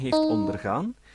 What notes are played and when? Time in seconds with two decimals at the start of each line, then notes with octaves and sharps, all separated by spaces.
0.12 D#4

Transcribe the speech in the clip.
heeft ondergaan